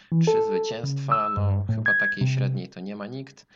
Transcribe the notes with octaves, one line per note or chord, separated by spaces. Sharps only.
E3
A4
C#3
E6
G2
A2
G#6
C3